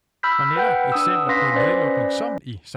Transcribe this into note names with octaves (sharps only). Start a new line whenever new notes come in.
B5 E6 F6 G6 B6
B4 F#5 G5 G6
D4 D#6 E6
C#4 B4 F5 C6 A#6 B6
C#4 B4 C5 D5